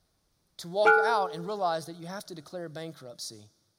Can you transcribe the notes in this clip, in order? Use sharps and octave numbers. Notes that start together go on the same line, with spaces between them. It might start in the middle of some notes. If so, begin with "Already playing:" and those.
A4 G#5 F6 F#6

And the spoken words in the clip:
to walk out and realize that you have to declare bankruptcy,